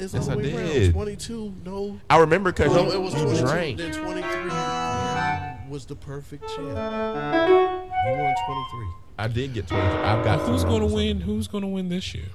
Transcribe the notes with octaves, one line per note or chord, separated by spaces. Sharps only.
G#1 F#2 A#2 D3
G3 D4 E4 F#4 C5
A#3 D4 A#4
E3 D#4
D#2
D#4
F4 C#5 E5 G5
E3 B3 E6 F#6
F#2
F#5 G5 A5
A4
C#4
A3
A3
D3
E4
F#4
F#5
C5
F#5
A#5
C6
C3 D#4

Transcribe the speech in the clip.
It's Yes, the other I way did. around. 22. No. I remember because No, you, it was you 22. drank. Then 23, you was the perfect champ. You won 23. I did get twenty three. I've got. who's going to win? Who's going to win this year?